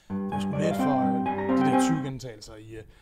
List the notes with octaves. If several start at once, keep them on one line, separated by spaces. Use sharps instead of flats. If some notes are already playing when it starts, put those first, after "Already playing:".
G2
G2 G#5
G2 D5
D#5
F5
C4 G5
G2
G3 G#5
A#5
C4 F5
G5
C4 G#5